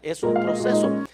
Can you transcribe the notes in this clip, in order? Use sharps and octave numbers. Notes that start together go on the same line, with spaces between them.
A#2 G#3 A#4
F5
D#5
A#2 G#3
D#4
C#4